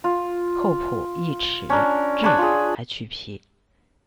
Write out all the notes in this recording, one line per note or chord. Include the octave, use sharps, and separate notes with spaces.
F4
C#4 D4 A#4
D4 C#5 G#5 B5
F4 G#4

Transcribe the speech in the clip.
厚朴一尺，炙还去皮。